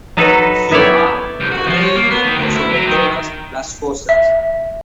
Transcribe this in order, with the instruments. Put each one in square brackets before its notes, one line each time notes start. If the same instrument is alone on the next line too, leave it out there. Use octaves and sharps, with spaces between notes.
[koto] F#3 D#4 A4 B4
B3 E4 C#5 D5 G5
[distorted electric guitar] C2
F#4
F3
C#5
A#3
B3
D#3
D2
E4
F#3
D#3
[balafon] E5